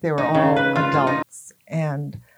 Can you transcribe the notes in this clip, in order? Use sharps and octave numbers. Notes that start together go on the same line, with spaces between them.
D#4
C#3
B4
F4
F4
D#4